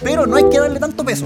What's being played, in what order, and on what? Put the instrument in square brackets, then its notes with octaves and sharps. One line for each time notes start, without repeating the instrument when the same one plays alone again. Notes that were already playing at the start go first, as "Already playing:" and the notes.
Already playing: [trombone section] E2 E3 B3
G4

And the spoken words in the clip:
pero no hay que darle tanto peso.